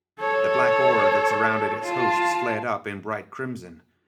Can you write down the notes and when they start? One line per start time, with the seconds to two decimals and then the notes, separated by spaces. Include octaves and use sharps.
0.20 A4 C#5
1.83 F4 A5